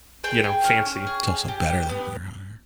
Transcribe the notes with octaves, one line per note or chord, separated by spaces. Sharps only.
G#4 G5
G#4
C#4
C#4
G#4
G#4
G4
G4
B3